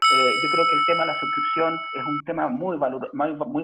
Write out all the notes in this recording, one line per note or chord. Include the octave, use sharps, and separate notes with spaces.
E6 C#7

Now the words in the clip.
Eh, yo creo que el tema de la suscripción es un tema muy, valor, muy,